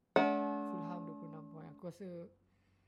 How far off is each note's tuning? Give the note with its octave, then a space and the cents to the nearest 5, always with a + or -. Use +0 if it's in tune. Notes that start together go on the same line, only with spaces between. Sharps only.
A3 -40 D4 -45 F#5 +0